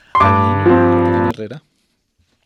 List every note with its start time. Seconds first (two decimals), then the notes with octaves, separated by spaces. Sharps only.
0.15 C6
0.20 G2 D6
0.66 F3 C4